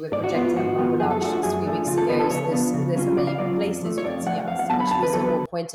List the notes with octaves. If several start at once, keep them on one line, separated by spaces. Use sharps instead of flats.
G#2 D5
F#4
F3 B3 F4
F4
G#2 F#4
F3 B3
F#2 G#4
A4
F3 A3 D4 F#4
F#4
F#2 G#4
F3 A3 D4
C#3 F4
A4
F3 B3 D4 B4
A4
C#3 C#5
F3 B3 D4
C#3
F#3 C#4 F4
C#3 D5
F5
F#3 C#4 F4 D5
F2
F3 A3
C#5
F2 D5
F3 A3 F#5
F2 F5
F#5
D3 F#3 B3 A5
B5
F2 A5
B4
D3 F#3 B3 A4
B4